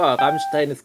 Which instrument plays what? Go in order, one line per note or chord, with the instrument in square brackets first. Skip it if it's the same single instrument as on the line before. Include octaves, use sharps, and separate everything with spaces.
[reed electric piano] G5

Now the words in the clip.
Rammstein ist